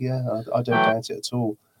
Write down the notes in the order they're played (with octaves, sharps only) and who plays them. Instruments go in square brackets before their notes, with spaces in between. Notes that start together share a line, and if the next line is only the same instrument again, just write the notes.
[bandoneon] E3 F#3 A3 [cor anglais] G5